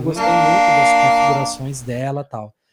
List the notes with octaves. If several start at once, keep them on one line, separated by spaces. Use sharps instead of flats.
A#3 D4 F5